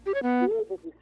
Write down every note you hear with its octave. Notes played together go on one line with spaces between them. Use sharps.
G4
C#5
B3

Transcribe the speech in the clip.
veja